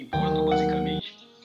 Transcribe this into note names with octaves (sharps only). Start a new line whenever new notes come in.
D#2 D#3 F#3 A3 G5
F#5